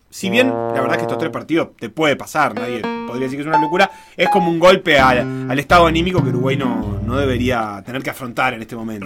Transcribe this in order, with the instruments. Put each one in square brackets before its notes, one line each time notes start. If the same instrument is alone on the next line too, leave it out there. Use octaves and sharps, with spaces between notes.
[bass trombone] A#2
[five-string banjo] B3
A#3
A5
G#5
[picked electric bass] D2
C3
C2
B2 D3 F3 C#4
G3 B3 C#4
A#1 G2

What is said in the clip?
si bien la verdad es que estos tres partidos te puede pasar, nadie podría decir que es una locura, es como un golpe al, al estado anímico que Uruguay no, no debería tener que afrontar en este momento.